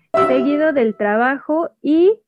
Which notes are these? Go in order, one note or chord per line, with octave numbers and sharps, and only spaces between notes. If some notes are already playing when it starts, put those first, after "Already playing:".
E5 E6